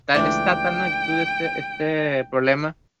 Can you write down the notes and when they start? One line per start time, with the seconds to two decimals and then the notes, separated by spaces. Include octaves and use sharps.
0.15 C#2 E3 A3 D4 G5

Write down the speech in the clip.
está tan magnitud este, este problema